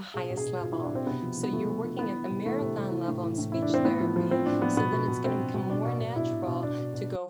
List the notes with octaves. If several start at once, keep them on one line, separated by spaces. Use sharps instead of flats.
B2 G#4
B2
G#4
B2
B2 F4
B2 E4
D4
B2 C4
C3 B3
F3
F3
B3
F3 A3
F3
F3
E3 B3
E3
C3
E3 A3
C3
C3
E3
A2
E3
A2
E3 E4
D4
E3 C4
A2 B3
F3
F3
F3 C4
A2 D4
F3 B3
B2 B3
B2
B2
B2 C4
B2
B2
B2 D4
B2
B2
B2 E4
B2
B2
B2 D4
B2
B2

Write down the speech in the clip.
highest level. So you're working at the marathon level in speech therapy so then it's going to become more natural to go